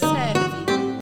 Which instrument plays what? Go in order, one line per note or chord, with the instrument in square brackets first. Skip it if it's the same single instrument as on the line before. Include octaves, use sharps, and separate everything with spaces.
[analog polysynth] A1 G2 D3 [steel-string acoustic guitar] D#4
[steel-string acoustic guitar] F#4
[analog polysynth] A2 G3 C4 [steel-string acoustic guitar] G4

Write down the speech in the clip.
Serve. Serve.